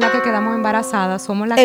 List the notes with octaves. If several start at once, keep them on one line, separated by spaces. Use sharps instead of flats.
C4 F#4 F#6